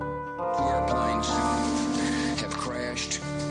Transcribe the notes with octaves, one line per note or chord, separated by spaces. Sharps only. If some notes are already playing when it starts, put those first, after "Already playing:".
B4
F3 A#4
F4 D5 D#5
A#3 B3 D4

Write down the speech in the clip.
Two airplanes have crashed